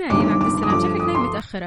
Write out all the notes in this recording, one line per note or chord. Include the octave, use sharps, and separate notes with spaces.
G1 G2 D#3 D6
D6
D6
D6
D#6
G2 F3 A3 D6
D#6
C6